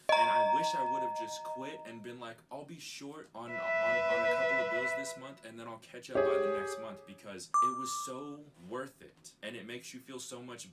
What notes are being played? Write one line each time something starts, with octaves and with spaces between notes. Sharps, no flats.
D#5 A#5
B4 E5
G4 G#4 C#5
D6